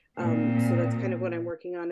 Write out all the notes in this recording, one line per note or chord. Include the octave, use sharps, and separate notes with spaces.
A#2 C4